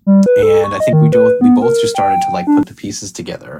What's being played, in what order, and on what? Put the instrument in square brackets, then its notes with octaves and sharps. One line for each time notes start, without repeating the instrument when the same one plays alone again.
[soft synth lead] G3
B4
A4
C#6
D#5
D#3
B4
B3
A#4
G5
D4